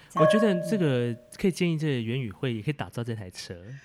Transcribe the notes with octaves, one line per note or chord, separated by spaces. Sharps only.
D5 D#5 C#6